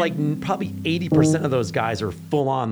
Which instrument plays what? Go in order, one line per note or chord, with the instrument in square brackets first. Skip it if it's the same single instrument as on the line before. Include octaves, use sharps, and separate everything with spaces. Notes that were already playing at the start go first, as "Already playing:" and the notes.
Already playing: [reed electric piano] E3 G3
C4
G2
[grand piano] D#3 [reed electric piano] E3